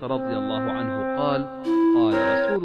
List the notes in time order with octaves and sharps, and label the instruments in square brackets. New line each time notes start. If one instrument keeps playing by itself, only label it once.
[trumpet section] C4
[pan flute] E4
[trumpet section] C4 A#4 [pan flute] C#5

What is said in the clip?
رضي الله عنه قال: قال رسول